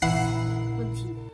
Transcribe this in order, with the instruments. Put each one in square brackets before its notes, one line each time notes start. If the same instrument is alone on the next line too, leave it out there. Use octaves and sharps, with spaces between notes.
[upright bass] A#1 C#3 [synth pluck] E3 F#5 C7 [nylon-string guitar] D#4 E4